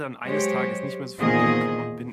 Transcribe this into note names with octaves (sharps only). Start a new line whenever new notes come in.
F#3 G#3 G4 C5 C#5
E2 A#2 D#3 G#4 C5 D#5